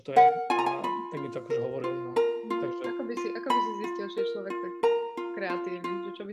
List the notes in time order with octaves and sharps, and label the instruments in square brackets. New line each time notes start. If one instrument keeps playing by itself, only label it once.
[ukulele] A#4 F#5
F4 G#5
A#5
G#5
F4 B5
F4
A#4
F4
A#4 A#5
F4
F4
F4
F4 B5
F4
A#4
F4
A#4 A#5
F4
F4
F4